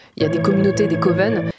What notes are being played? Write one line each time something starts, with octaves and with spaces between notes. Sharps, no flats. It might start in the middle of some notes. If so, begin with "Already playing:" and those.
A2 E3 C#5
A2 E3
A2 E3 D5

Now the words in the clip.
Il y a des communautés, des coven,